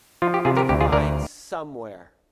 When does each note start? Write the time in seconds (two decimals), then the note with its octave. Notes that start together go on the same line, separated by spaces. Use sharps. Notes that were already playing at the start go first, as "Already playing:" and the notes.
0.22 F3 F4
0.34 G4
0.45 C3 F4 G#4
0.57 G4 A#4
0.69 D2 G4
0.81 F4 G#4
0.92 D2 A#4 D5